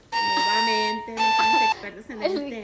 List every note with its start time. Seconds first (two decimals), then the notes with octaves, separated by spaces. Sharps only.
0.13 A#5
1.18 A5